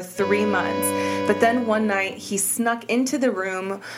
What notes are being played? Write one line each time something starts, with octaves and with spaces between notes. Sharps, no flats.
G2 B4 C#5